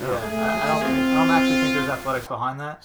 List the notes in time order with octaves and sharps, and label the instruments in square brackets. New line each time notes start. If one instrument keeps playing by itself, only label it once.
[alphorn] A3 [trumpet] G#4
[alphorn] A3
[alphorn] C4 [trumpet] F4